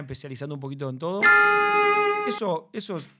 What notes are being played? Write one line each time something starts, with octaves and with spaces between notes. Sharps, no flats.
G#4 F6 A6 C7